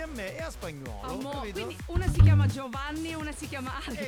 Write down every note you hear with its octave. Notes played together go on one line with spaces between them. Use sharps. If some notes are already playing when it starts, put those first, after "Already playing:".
F#2
D3
G2